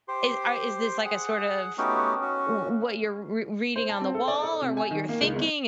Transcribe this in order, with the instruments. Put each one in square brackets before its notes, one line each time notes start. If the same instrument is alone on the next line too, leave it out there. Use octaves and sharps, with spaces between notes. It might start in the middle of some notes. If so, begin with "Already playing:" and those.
[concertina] G4 C5 C6
G#4 F#5
A3 B3 C#4 D#4 F#4 G4
C#4 F#4
[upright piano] C5
A5
C4
A4
D5
A4
C3
G#5
D#3
A#3
C#2
G1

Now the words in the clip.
is are, is this like a sort of what you're re- reading on the wall or what you're thinking